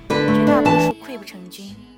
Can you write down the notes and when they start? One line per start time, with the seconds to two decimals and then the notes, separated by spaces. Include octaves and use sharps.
0.10 D3 B4
0.28 A3
0.47 D4
0.65 E3 A5